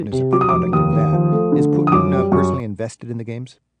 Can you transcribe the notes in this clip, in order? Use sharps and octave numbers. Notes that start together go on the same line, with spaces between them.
C3
F#3 D6
D#6
F1 D6
D#2 D#6
D#2
F3
A3
D3
F3
D#6
F#2 D6
G3
F#2 C#6